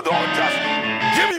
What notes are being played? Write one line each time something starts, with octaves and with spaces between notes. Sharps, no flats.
F3 D#4
C#4 D5
A3 D4
A2
G#4 A5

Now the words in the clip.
don't just give me